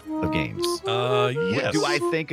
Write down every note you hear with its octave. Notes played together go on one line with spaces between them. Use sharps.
D#4
F4
G4
A#4
G#4
A#4
C5
G#4
F4
F4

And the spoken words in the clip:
of games? Uh, What yes. Do I think